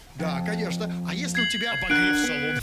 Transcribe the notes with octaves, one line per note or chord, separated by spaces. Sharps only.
F2
G#6 C7 F#7
D4 A#4 F#5 F#6 D7
B3